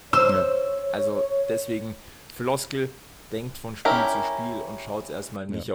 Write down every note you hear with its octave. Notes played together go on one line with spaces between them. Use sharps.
C5 C#5 E6
C#4 E4 G4 A#4